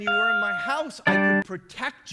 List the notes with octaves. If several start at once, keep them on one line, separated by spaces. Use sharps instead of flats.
F5
G3 D4 D5